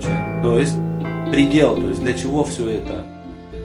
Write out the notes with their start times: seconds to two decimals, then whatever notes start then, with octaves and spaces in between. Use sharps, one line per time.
0.03 A1 E3 G#3 A#4 D7
1.04 E4 G4 C5